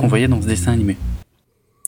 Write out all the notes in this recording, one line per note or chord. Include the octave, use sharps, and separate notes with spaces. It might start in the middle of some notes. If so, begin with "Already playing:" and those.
C3
F2
A#1